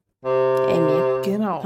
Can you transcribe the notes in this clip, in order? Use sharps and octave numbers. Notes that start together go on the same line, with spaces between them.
C3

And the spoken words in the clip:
Amy, Genau.